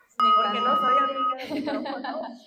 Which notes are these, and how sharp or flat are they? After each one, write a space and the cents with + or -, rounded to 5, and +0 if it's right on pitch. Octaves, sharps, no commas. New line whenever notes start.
D#6 +15
D#6 +20